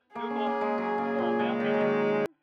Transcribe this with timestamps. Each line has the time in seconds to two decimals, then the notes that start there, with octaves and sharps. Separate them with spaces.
0.15 A#3 G#4
0.30 C#4
0.46 A#3
0.61 G#3
0.78 F#3
0.98 C#3
1.18 A#2
1.39 C#3 G#3
1.60 D#3
1.74 F#3
1.81 D#3